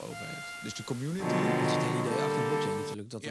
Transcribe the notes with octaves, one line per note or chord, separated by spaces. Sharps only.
F5
B2 D3 D#3 F3 F#3 G#3
D3 G3 A#3 A4